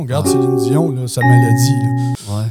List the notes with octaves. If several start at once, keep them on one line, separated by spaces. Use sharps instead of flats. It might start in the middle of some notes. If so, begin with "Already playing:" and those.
C#4 F#4 G4
B2 C#4 G#5 A#6